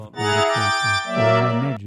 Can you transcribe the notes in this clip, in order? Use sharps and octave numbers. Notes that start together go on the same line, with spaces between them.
E4 G#4 F#5 A#5 A6
G5 D6 A6
F#3 A#3 D5 E5
A#3